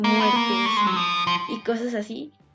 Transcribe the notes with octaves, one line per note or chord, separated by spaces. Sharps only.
A#3
B3
A#3
A3
G#3
F#3
F3
F3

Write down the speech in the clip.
muertes y, y cosas así.